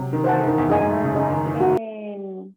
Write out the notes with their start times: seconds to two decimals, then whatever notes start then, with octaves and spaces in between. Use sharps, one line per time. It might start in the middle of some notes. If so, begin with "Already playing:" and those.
Already playing: C3 F#3
0.13 D#3
0.24 E3 C5 F#5 A5
0.36 E3
0.47 D#3
0.58 E2
0.69 F#2 G#4 D#5 G#5
0.81 G#2
0.93 A2
1.04 C#3
1.15 C#3 G#4 D#5 G#5
1.30 D#3
1.46 E3
1.60 F#4